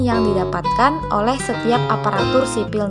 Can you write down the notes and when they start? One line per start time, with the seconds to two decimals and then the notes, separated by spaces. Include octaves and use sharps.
0.12 F#2 C#5
0.64 B4
1.53 D#3
1.71 C#3 G5
2.18 C4 D#4 F4 A#4 C5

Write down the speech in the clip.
yang didapatkan oleh setiap aparatur sipil